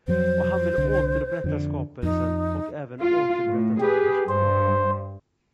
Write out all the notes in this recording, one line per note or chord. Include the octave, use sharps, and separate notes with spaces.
F2 F3 F#3 C5
C2 D3
F2 D3
F2 D#4
F4
A2
G4 G#4 B4
G2 C5